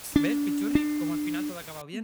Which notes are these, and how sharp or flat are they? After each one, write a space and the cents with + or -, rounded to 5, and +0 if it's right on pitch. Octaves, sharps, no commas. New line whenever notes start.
D4 -25
D4 +25